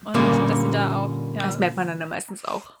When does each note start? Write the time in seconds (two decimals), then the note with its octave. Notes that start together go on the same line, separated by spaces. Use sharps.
0.14 A#2 D3 G3 A#3 C#4